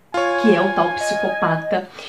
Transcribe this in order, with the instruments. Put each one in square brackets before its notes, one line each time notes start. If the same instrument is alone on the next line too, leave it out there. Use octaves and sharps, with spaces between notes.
[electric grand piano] F4 C#5 [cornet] G#5
[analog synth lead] D#5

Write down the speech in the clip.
que é o tal psicopata.